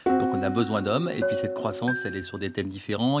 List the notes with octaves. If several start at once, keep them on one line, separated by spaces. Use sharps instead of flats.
C4 F#4 F#5
C#5
G6